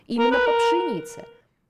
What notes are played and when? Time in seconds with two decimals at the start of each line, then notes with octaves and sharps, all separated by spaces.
0.19 A#4
0.32 B4
0.46 A#4